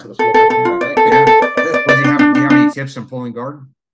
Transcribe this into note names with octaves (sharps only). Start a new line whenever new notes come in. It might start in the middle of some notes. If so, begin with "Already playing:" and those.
A4
A4
A4
F4
D5
A4
A4
A4
D5
D5
D5
D5
D4
D4
D4
D4